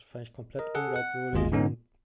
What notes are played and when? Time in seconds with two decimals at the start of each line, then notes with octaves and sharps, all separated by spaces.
0.59 A#4 D#5
0.75 G#4 A4 F#5
0.96 F#5
1.33 G1 D#2 G#3 F4 G#4 D#5
1.52 G#2 D3 B3 C#4 D#4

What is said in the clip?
fand ich komplett unglaubwürdig und